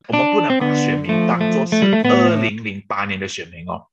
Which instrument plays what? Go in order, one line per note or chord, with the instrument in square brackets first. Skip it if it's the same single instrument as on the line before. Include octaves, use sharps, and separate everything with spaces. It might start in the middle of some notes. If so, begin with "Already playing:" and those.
[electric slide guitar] D4
C4
[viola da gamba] D3 [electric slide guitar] B3
[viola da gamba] F3 [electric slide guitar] A3
[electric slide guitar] A3
A3
G3
A3
[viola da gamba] A2 [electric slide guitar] B3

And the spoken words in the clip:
我们不能把选民当做是二零零八年的选民哦。